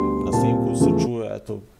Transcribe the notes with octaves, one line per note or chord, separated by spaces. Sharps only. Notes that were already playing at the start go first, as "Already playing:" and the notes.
Already playing: D2 D3 G3 B3 D4 C6
A#2 G3 C4 A5
E2 C#3 F3 A3